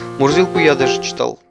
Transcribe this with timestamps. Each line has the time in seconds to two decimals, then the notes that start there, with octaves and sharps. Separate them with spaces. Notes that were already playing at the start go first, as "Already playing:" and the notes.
Already playing: A#2 F3
0.30 F3 F4 G4
0.55 F#4 G#4
0.67 F3
0.80 F4 G4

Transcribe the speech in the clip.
Мурзилку я даже читал,